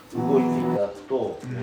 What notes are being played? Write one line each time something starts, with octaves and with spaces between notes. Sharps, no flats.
B2 E3 F#3 B3
B2 F#3 B3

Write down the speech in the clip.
動いていただくと、うん。